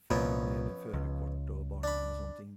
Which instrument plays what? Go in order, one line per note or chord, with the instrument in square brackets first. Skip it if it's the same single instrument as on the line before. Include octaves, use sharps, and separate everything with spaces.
[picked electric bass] C2 A#2 [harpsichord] F2 B3 C#4
[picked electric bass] C#2
[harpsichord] D4 B5